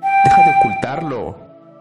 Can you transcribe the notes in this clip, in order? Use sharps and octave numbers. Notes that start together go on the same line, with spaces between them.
G5